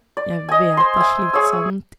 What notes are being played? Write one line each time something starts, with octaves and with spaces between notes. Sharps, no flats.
D5
D#5 G#5
C5 C6
E5 G#5
G#4 C#5 E6